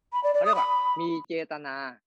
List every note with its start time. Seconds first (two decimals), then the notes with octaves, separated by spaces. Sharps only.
0.13 B5
0.24 D5
0.34 D5
0.45 D#6
0.55 B5